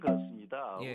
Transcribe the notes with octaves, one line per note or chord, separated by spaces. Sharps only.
F#3 C4 E5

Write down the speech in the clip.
그렇습니다. 예.